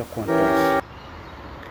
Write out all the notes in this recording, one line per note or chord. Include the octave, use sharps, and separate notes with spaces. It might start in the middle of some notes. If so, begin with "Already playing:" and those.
E3 C#4 G4 A#4